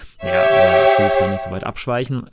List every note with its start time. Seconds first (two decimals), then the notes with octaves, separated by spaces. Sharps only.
0.23 G4 C#5 E5